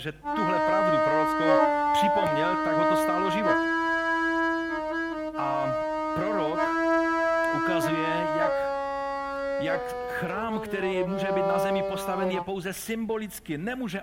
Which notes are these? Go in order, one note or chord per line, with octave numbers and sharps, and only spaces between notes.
D4
D#4
C#4
D4
E4
D#4
E4
D#4
E4
D#4
D#4
E4
D#4
D4
C#4
B3
A3
A3
G#3
G3
F#3
G3
F#3
F3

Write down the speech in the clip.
že tuhle pravdu prorockou připomněl, tak ho to stálo život. A prorok ukazuje, jak, jak chrám, který může být na zemi postaven, je pouze symbolicky, nemůže